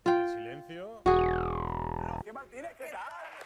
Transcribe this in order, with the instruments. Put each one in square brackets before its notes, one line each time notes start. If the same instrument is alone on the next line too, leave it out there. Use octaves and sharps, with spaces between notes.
[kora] F4 G5
[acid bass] E1 [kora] F#4 G#4